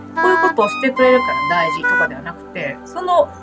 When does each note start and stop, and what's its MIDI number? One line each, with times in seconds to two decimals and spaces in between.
0.17 0.50 64
0.61 0.82 87
0.97 1.76 84
1.83 2.05 71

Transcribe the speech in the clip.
こういうことをしてくれるから大事とかではなくてその